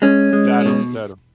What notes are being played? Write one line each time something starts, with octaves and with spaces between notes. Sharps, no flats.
G#3 C#4
G#3
B2